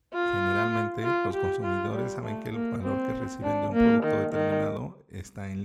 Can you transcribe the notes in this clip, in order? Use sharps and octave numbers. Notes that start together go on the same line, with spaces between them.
F4
F4
G4
F4
G3
A3
A#3
C4
D4
A#3
D#3
D#3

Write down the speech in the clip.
Generalmente los consumidores saben que el valor que reciben de un producto determinado está en